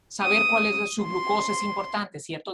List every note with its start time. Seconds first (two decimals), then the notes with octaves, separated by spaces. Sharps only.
0.22 D#6
1.02 C6